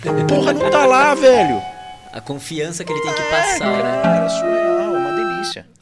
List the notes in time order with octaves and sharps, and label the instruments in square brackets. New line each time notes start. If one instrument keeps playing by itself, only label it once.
[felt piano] D#3 G#4 A#4
G3 C4 D#4
G3 C5
F#5 G#5
[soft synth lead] A#4 [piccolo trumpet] C6
[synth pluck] G#3 G4 [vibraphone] D5 D6 [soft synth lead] E5
[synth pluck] F3 A3 C#4
[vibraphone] F4 [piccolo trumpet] D#5
[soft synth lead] G5 [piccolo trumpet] E6